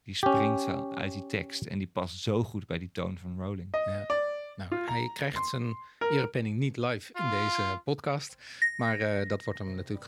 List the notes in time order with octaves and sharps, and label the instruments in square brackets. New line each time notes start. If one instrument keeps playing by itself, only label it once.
[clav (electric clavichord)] C#4 G4
[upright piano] D#5
D5
F4
A#5
C6
A#4
[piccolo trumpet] F4
[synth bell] A#6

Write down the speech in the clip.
Die springt uit die tekst en die past zo goed bij die toon van Rowling. Ja. Nou, hij krijgt zijn erepenning niet live in deze podcast, maar uh, dat wordt hem natuurlijk